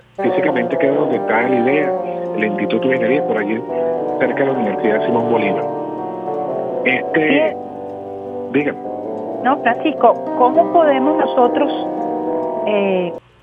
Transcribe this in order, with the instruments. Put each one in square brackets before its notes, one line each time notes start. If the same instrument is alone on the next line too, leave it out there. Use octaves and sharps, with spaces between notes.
[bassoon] G3
[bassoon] F#3 [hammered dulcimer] A#3
[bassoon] F3
[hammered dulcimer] D4
[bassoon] E3
[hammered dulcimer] F4
[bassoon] D#3
[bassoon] G3 [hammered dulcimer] A#3
[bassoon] G3 [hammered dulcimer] D4
[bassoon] F#3 [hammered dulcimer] G3
[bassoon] F3 [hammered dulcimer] A#3
[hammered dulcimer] D4
G3
D4
F#4
A#4
[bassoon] E3 [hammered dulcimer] B3
[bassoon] D3 [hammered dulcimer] D#4
[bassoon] C#3 [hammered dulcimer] G4
[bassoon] D3 [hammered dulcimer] F#3
[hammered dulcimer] A3
A#2
A#3
D#4
F#3
[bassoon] D3 [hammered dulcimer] F#3
[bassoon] C3
[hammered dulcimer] A3
[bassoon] B2
[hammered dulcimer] D3
[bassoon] F#2
[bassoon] G2 [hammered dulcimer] G#3
[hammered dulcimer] B3
D4
G3
B3
D3
[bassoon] G#2 [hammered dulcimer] F#3
[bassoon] A2
[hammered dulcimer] A3
[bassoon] A#2
[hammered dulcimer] C4
[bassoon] C3
[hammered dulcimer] F#3
A#3
D#4
G3
C4
F4
[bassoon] B2 [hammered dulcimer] D#3
[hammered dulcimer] F#3
A#3
E3
A3
D4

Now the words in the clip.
Físicamente queda donde está la idea, el Instituto de Ingeniería, por allí cerca de la Universidad Simón Bolívar. Este, diga. No, Francisco, ¿cómo podemos nosotros eh,